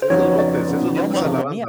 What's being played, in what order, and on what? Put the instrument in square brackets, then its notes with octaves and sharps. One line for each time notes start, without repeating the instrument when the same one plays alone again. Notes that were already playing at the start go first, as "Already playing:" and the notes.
[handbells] C5
[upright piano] F2 C#3 F#3 B3 D#4 [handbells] C#5
[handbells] D5
[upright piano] F2 C#3 F#3 B3 D#4
C3 F3